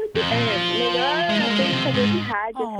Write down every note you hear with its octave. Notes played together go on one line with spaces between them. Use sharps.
F2
A#2
F3
G#3
A#3
G#3
F3
C3
G#2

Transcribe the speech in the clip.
é, melhor apresentador de rádio, assim.